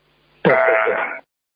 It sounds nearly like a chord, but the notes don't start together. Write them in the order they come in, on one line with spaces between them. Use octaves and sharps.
A#5 E5 B4